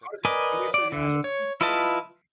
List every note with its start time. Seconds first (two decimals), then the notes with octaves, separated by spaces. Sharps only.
0.25 A#4 B4 D5 D#5 G#5
0.74 D5
0.92 D3
1.24 C#5
1.61 E4 F4 B4 D#5 A5